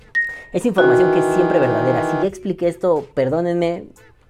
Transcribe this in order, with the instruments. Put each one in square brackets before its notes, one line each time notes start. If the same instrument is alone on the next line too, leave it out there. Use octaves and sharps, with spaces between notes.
[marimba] A#6
[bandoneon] D#3 E3 [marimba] F#4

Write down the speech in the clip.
Es información que es siempre verdadera. Si ya expliqué esto, perdónenme,